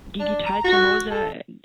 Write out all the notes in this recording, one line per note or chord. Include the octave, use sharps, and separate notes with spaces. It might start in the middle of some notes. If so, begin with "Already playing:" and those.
D4
A#5
F#4
A4